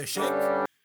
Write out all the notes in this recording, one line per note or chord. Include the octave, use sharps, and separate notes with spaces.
G2 D3 G3 C#4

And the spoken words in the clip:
échecs,